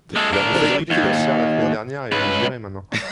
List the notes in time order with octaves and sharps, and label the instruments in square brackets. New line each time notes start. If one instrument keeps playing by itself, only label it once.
[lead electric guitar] G#3 A4
D4 A#4
D#2
C#2 B4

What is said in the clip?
Bah, écoutez- qu'il a ouvert la semaine dernière et il est viré maintenant.